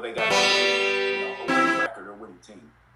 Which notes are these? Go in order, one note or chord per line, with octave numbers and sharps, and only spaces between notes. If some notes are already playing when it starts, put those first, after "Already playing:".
A3
G3 B3
C4 E4
E4